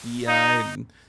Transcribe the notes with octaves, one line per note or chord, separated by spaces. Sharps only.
D#4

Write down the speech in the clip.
tía, el,